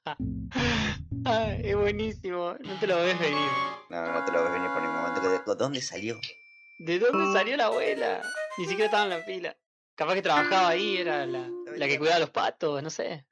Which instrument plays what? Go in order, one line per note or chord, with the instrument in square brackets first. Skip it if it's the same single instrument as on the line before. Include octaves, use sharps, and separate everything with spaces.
[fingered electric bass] B1 F2 A2 C4
D1 E2 C#3
F#2 A#2 C#4
G1 E2 A#2
[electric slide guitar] D3 E3 G#5
[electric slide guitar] F#3 [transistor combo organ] G#4 D5 C6
[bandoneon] C#4 C#5 [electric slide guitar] D4 F#4 G4 [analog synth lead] C#6
[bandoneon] C#4 B4 F5
[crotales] D7
[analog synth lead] G3 [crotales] C#6 E6 E7
[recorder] E5
D#5
A#4
F#6
D#5
C6
G4
G#5
F5
E5
[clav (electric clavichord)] D4 [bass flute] F4